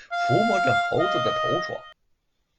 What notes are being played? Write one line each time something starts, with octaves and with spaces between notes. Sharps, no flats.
F5
D#5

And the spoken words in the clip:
抚摸着猴子的头，说。